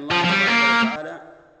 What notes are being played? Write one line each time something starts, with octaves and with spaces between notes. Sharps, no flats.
F3
F3
G3
A#3